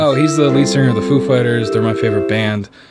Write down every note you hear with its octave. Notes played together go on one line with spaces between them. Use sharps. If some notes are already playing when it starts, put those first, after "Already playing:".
E4 A#4 E5
G3 C4 F4 A4 C5
G3 C4 F4 A4
D4 A4 E5
E4 G4 A#4 E5
E4 G4 C5 E5
A3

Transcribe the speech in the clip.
Oh, he's the lead singer of the Foo Fighters. They're my favorite band.